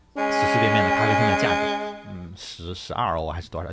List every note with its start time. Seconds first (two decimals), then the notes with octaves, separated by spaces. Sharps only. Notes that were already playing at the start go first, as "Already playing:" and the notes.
0.18 G#3 C#4